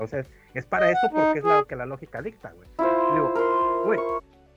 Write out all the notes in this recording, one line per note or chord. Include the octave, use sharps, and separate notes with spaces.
D#5
F#5
D#4
G#4
E4 F4 C5
A#4 C6
C#6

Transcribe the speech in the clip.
O sea, es, para eso porque es lo que la lógica dicta, güey. Le digo, güey,